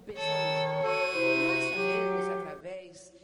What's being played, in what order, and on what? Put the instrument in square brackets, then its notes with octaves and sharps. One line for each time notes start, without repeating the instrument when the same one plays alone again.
[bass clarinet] D#3 [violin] A4 E6 [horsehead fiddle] C#5
[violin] F#4 D#7 [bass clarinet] A4
[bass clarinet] C3 [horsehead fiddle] E4 C5
[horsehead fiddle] F#3 [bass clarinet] G4